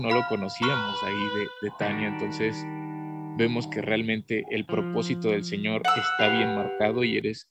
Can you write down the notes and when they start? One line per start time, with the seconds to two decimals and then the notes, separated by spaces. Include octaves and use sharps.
0.10 F5 B5 F6
0.62 B4 A#5 C#6 F6
1.81 D#3 G3 D4 F#4 A#4
4.69 F3
5.85 F#5 E6
6.19 G4 B4 F5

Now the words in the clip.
no lo conocíamos ahí de, de Tania, entonces vemos que realmente el propósito del Señor está bien marcado y eres